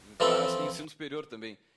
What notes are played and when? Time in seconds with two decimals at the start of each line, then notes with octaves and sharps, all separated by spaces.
0.20 E3 F3 C4 A4 B4